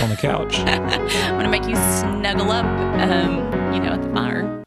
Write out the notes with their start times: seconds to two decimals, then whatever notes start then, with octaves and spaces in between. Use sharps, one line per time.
0.24 G#1 G#4
0.40 G#4
0.53 F#2 F#3 B4
0.68 B4
0.84 G#1 F#4
0.92 B4
0.99 G#4
1.14 F#2 F#3 G#4
1.29 F#4
1.44 G#1
1.73 F#2 F#3
2.03 G#1
2.33 F#2 F#3
2.62 F#1 F#4
2.78 F#4
2.93 F#2 F#3 D#4
3.08 C#4
3.23 F#1 C#4
3.37 B3
3.52 F#2 F#3 B3
3.67 C#4
3.83 B1
4.13 B2 G#3
4.42 D#4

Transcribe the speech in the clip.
on the couch. I want to make you snuggle up, um, you know, at the fire.